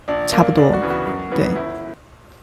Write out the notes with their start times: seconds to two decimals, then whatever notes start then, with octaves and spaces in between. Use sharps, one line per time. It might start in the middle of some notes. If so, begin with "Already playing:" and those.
0.08 A#1 D4
0.32 A#2 A#3
0.57 D2 D4
0.73 F#4
0.82 C#3 E3 B3
0.90 F#4
1.06 F#2 F#4
1.32 C#3 E3 B3
1.55 G1 E4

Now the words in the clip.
差不多。对，